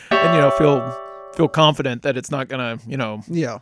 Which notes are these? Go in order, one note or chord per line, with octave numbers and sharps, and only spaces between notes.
G4 C#5 D5 E5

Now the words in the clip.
and you know feel feel confident that it's not gonna you know yeah.